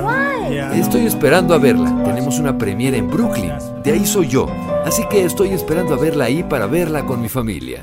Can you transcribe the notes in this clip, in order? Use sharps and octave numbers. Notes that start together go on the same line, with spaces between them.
C3 D#3 B3 D#4
B2 G#3 B3 D#4
D#4
D#4
B2 G#3 B3 G4
C5
B2 B3 D5
B2 B3
G#4
B4
C5
B2 G#3 C4 D5
B2 G#3 C4
G2 F3 B3 C5
D5
C5
G2 F3 B3 B4
G#4
D3 G3 B3 B4
D3 G3 B3
G2 F3 G#3 B3 C5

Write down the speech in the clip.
Yeah, I know. Estoy esperando a verla. Tenemos una premiere en Brooklyn. De ahí soy yo. Así que estoy esperando a verla ahí para verla con mi familia.